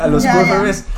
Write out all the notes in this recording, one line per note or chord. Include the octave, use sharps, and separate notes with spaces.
B3
G3
E3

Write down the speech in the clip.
a los Ya, QFBs.